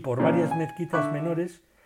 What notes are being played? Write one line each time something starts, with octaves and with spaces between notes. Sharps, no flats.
A#2 C#3 F3
G#5
D3 E5 C#6 D6 F#6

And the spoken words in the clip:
por varias mezquitas menores